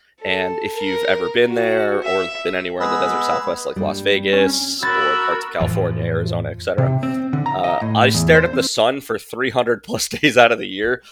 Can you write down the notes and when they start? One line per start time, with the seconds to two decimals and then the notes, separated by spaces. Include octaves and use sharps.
0.20 A4
0.75 A#4
1.49 F#4
2.03 E5
2.80 G#3 B3 G#4 B4 E6
3.76 G2 G3 A#3
4.32 C#4
4.83 F#4 A#4 B5 E6 A6
5.60 F2 A2 E3 F3
6.78 C3
7.03 C4
7.33 D3
7.46 A#5
7.64 D#5
7.82 A2
8.14 E2
8.35 C5
8.53 C4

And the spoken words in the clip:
And if you've ever been there or been anywhere in the desert Southwest, like Las Vegas or parts of California, Arizona, etc., uh, I stared at the sun for 300 plus days out of the year.